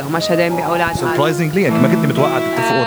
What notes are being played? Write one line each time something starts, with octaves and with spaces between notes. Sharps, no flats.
D#5
G#5
F4
E3 A3 A5
E4 F#4